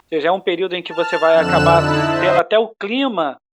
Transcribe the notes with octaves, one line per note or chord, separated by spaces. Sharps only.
A5 F6
F2 D3 E6 F#6 E7
D3 D#4 E4 A5 E6 F#6
C5 D#5 E5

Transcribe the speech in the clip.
Ou seja, é um período em que você vai acabar tendo até o clima